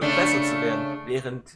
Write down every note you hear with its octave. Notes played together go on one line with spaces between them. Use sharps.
C#3 A3 D4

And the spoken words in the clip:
um besser zu werden. Während,